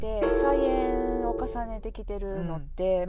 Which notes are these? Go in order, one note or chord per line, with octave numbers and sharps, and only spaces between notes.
E4 F4 G4 A4 A#4 C#5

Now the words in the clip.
で再演を重ねてきてるのって、うん。